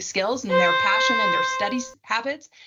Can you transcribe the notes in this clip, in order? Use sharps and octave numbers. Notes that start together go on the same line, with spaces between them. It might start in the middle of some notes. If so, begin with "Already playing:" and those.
C5